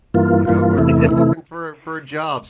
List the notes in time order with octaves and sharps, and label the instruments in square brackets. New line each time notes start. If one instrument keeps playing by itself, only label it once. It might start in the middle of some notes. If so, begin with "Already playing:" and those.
[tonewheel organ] G2 E3 A#3 F4
G2 E3 A#3 F4
E2 C3 E3 A3 E4
C3 E3 A3 E4